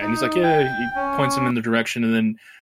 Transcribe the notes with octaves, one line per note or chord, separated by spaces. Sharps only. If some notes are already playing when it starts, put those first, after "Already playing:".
D#4
G5
C#4